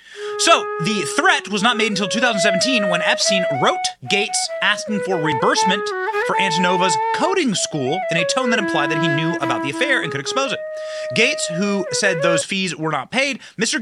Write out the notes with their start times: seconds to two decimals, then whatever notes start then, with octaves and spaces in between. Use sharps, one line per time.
0.15 G#4
1.39 F#4
1.58 A4
1.69 G#4
1.91 B4
2.01 C#5
2.32 E5
2.62 D#5
3.19 D#5
3.24 E5
3.54 F#5
4.06 F#5
4.27 F#5
4.47 E5
4.68 D#5
4.88 B4
5.10 B4
5.25 A4
5.40 B4
5.55 A4
5.71 G#4
5.91 F#4
6.07 A4
6.12 G#4
6.22 B4
6.32 A4
7.55 E5
7.72 D#5
7.87 F#5
8.03 E5
8.18 C#5
8.39 B4
8.59 E4
9.41 E4
9.71 E4
10.03 G#4
10.24 G#4
10.44 D#5
11.87 B4
12.03 B4
12.19 C#5